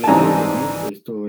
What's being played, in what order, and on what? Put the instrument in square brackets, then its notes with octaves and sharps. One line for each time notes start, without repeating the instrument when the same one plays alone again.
[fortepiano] A5
G#2 E3 G3 C4 G#5 A#5